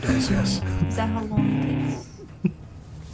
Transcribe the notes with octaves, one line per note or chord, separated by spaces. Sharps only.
D#1 E2 C4
A1 B2 G3
F#2
A#2 D3 C4 D4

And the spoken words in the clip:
days, yes. Is that how long it takes?